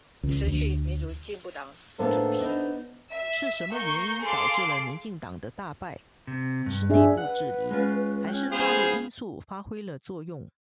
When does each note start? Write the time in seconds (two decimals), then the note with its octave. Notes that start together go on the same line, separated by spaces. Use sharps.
0.23 C#2
0.47 D2
1.99 A2 A#3 B3 D4 A4 B4 C5
2.40 B3 D4 D#4
3.12 E5
3.72 A#3 C#6 G6
4.21 G#4 A4 F5 C6 D6
6.27 C3
6.66 G2
6.90 D4 G#4 E5
7.17 B4 F#5
7.70 G#3 C#4 F4
8.27 C#4 G5 F#6
8.52 B3 G#4 C5 F5